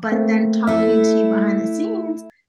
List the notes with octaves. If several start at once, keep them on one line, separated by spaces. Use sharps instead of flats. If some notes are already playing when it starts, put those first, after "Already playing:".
A3 A#3 C4
A3 E4 E5